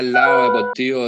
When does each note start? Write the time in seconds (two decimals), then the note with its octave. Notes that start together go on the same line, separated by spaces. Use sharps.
0.15 F#5
0.21 F5
0.27 B4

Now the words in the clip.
el lado deportivo